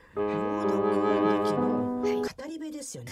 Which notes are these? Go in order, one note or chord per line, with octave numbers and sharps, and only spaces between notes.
G#2 G#4
G3
D#4
B3
G#4